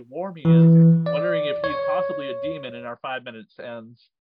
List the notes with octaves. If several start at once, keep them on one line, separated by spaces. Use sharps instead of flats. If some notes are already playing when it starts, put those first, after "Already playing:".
E3
D5
C#5